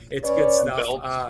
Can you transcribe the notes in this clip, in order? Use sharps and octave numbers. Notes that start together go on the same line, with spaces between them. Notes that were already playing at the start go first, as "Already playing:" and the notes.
C#4 B4 C#5 D5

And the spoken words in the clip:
It's good stuff.